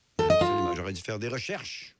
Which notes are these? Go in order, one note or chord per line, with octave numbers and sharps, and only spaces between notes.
A4
D#5
F4